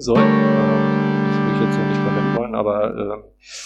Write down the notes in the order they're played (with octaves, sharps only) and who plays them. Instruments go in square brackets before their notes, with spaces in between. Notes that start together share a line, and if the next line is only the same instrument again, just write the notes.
[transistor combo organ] D3 G3 [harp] A3 A#4 C#5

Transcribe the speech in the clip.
sollten. Ähm, das würde ich jetzt so nicht verwenden wollen, aber